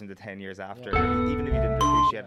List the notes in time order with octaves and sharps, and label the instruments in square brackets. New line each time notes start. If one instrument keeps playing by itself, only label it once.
[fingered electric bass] D#1 G2 E3 [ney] B3 [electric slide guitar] A4 F#5
[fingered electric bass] B1 C3 A3 [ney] E5
[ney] D4 [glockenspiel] C6